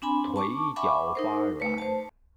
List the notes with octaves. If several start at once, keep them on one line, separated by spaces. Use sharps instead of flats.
C4 D4 G#5 B5
A5 C#6 D6
E5 F#5 G#5 B5 C#6 D6
D#4 A#4 C5
A3 B4
C5 A5